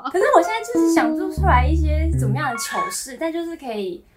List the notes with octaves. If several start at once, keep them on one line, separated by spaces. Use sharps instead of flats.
C5
F5
E4
D#4
D2
C3
F6
C#6
C#6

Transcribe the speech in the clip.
可是我现在就是想做出来一些怎么样的糗事，但就是可以。